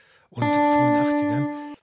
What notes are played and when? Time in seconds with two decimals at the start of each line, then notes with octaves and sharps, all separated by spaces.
0.42 D4